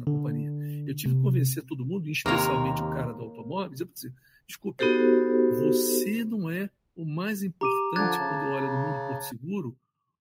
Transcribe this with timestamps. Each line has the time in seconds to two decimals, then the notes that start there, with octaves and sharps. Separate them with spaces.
0.07 D3
1.06 C3
2.26 D#2 C3 A#3 A#4 C#5
4.79 B3 D#4 F#4 G4 A4 C5
7.61 G4 A#5 D6 D#7
7.96 D3 F3 D4 D6 F#6 G#6 A6
8.15 C#3 A5